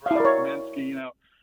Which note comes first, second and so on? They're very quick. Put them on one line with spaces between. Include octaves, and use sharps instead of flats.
F5 E4 D5 A#4 C#5